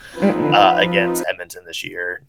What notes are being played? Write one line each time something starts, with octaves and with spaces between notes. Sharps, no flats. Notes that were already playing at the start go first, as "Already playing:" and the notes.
F3 C4 D#4 B4
F3 C4 D#4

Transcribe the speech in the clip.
uh, against Edmonton this year.